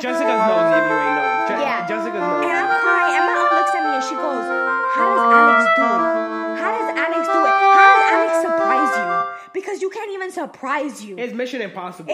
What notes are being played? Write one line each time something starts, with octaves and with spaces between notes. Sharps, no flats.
E4
A4
A3
E4
C5
A4
G5
A4
E4
A#3
F5
E4
F4
D4
F4
G5
A#4
F4
G5
F4
D5
G5
G5
A4
C4
F4
C4
A#4
C5
C5
A#3
A#3
A#4
E5
E5
A#3
E4
A3
E4
A3
A4
E4
E4
E5
G4
G5
G4
G5
A4
E4
E4
E4
G4
C5
F5
G4